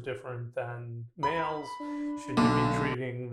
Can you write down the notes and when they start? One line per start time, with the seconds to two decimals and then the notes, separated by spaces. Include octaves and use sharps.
1.23 B5
1.80 D4
2.37 B1 D3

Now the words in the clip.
different than males? Should you be treating